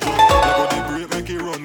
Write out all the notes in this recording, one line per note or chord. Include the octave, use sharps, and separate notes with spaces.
G#4
A5
C#5
F#5